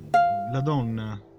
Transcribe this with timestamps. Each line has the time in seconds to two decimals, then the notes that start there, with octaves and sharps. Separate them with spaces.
0.14 F5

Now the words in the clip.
la donna